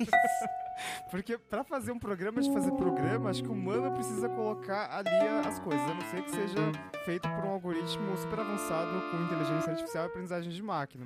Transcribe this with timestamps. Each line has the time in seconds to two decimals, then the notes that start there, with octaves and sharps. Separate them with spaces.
0.13 F5 F#5
2.37 C#4
2.63 C4
2.81 F#4
3.03 B2
3.74 F#4
4.18 F#4
5.06 E5
5.20 D4
5.43 F#2
5.71 D4
5.87 F3
6.00 A2
6.17 D4
6.33 F3
6.56 D#3
6.74 F#2
6.94 D5
7.23 E3
7.72 E3 A#4
8.39 A3 D4 F4 D#6
9.29 E4
9.88 A#4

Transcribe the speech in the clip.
Porque pra fazer um programa de fazer programa, acho que o humano precisa colocar ali as coisas, a não ser que seja feito por um algoritmo super avançado com inteligência artificial e aprendizagem de máquina.